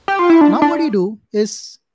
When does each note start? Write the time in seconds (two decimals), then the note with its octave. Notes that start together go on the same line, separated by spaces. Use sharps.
0.08 G4
0.19 F4
0.30 E4
0.41 D4
0.62 D4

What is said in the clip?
Now what you do is